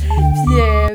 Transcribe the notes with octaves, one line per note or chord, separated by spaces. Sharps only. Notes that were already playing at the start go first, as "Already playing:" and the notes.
Already playing: D2
A5
D3 G5
D2 D6